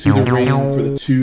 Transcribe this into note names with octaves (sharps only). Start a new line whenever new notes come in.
G#2
B2
C#3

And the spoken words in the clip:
to the ring for the two